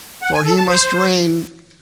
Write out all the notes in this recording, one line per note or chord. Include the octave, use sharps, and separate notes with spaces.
F#5
G#5
A4
A5
C5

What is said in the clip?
for he must reign